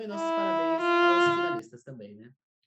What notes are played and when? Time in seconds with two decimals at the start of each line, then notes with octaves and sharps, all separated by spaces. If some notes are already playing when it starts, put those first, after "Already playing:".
0.14 E4
0.81 F4